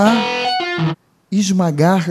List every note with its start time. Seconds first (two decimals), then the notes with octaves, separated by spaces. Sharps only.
0.06 B3 F5
0.45 F#5
0.60 F4
0.78 D#3 E3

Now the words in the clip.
a esmagar